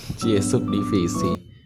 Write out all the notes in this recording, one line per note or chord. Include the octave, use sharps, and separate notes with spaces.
G#2 F#3 B3 D4 E6
D6
A2 E3 G#3 C#6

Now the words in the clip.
Sub subdivisi.